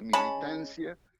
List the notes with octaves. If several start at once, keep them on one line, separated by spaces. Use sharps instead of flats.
G#3 C#4 A5 B5